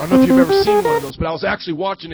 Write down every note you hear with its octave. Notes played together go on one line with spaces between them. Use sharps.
C4
C4
G4
G#4
A#4